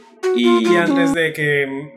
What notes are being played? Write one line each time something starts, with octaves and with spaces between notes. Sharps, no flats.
F#4
F4
F4
D#4
C#4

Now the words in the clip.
Y, y antes de que